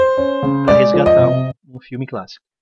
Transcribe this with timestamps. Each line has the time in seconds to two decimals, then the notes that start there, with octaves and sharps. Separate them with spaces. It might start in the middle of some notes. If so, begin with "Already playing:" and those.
Already playing: C5
0.17 C#4
0.43 C#3
0.68 G#3 D5
0.94 F3
1.06 D#5
1.19 C3